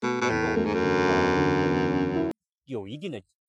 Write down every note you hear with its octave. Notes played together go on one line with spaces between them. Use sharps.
B2 A3
B2
E2 A2
F#2 A3
G#2
F#2
D3
E2
D3
E2
C#4
E4